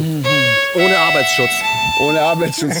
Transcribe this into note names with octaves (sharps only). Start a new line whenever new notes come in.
C#5
E5 F#5
A5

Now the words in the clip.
Mhm. Ohne Arbeitsschutz. Ohne Arbeitsschutz.